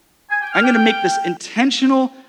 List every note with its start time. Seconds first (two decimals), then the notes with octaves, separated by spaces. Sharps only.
0.31 G#5
0.42 G5
0.53 F6
0.63 G5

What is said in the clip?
I'm going to make this intentional